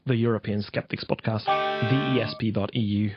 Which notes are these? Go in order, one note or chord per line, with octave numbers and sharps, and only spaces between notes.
D3 A3 G4 D#5 G5 D6 C#7